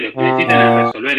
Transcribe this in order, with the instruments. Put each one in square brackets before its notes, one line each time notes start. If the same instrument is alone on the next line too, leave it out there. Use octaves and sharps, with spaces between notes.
[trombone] C3
[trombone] A#2 [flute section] F#5 D6